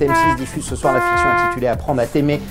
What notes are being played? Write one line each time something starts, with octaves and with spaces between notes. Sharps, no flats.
E4
F4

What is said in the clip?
M6 diffuse ce soir la fiction intitulée Apprendre à t'aimer.